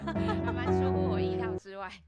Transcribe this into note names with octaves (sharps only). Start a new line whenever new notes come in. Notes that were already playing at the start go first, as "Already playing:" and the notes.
Already playing: C#2
F#2 E4
F#2
F#2 F#4
E3
F#3